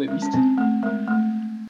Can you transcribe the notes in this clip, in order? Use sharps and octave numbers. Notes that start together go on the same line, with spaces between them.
G#3
C#4
C4
A3
G#3
A3